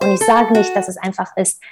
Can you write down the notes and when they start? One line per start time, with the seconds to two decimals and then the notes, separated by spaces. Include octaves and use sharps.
0.01 C5
0.21 A4
0.55 F#4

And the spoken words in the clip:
Und ich sage nicht, dass es einfach ist.